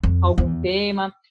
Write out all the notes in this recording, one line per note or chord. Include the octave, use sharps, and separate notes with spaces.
F2
E2